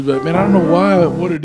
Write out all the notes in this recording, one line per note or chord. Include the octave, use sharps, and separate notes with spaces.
G4
C2 C3 E3 F4
C4
D4
C2 C3 E3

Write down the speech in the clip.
be like, man, I don't know why, what it